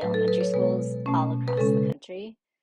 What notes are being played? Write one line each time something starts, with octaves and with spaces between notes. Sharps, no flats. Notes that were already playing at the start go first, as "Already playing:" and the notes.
A2 F#3 A3 B4
A4
B4
C#5
B2 G#3 B3 B4
B2 A3 C#4
B4
C#3 G#3 C#4 A4